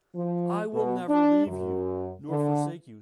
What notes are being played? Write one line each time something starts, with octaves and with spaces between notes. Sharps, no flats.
F3
B2
D4
F#2
D3